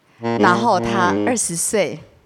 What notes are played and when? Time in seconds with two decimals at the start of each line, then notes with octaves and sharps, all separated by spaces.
0.22 A#2
0.38 G#2
0.46 A#2
0.69 A#2
1.06 G2
1.17 G#2